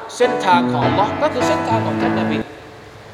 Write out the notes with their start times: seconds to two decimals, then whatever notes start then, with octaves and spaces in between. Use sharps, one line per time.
0.22 D3 A3 D4 F#4 B4
0.52 B2
0.82 G1 F#2 D3 A3 E4
1.40 G2 E3 B3 E4 B4
1.71 A2
2.00 A1 G2 E3 A3